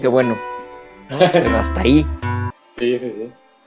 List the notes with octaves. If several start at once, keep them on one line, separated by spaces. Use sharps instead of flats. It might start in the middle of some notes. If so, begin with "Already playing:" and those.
F#4 B4
D2 C4 E4
G2 B2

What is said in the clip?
qué bueno. ¿no? Pero hasta ahí. Sí, sí, sí.